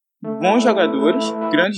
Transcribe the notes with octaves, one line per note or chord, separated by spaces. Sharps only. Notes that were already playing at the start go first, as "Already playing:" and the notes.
A3
E4 B4
A3
E4 B4
A3
E4 B4
A3
E4 B4